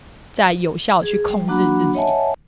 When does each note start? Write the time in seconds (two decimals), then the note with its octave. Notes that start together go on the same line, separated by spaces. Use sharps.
1.02 G#4
1.29 G3
1.48 F#3 A#3 D4 F#4 F#5 B5
1.95 C#5 D#5 E5 F#5 G#5 A5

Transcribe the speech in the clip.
再有效去控制自己。